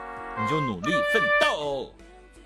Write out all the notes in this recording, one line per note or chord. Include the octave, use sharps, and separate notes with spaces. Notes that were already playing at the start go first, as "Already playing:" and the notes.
Already playing: A#3 C#4 F#4
C5
D5